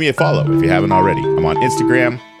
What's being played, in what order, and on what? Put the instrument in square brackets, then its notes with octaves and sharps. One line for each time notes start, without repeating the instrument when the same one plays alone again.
[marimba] D3
E4
A#5
G4
A5
E4